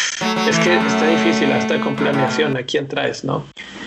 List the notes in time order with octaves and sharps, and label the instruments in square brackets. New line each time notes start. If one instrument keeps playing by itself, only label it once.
[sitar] F#3 [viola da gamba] A3
[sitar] F#3
E3
A2
F#2
[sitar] F#2 [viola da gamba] A3
[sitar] A2
B2